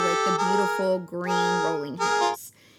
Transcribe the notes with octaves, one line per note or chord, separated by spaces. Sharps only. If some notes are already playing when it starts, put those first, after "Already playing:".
Already playing: G4 A4
G#4 A#4
G#4 A#4
G#4 A#4
F4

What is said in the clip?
like the beautiful green rolling hills.